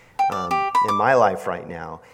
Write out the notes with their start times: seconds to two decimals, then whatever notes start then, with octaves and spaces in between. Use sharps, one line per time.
0.19 G5
0.32 D5
0.51 G4
0.75 B5
0.88 D6